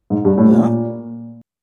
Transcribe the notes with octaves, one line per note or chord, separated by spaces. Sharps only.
G#2
G2
A2
A#2